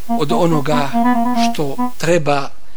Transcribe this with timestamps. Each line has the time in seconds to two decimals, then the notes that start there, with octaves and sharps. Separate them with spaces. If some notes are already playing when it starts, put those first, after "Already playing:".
0.09 A#3
0.30 A#3
0.52 B3
0.72 B3
0.93 A#3
1.04 B3
1.15 A#3
1.25 B3
1.35 A#3
1.79 B3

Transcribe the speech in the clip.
od onoga što treba